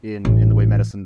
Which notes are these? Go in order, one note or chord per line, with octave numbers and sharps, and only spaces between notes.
A1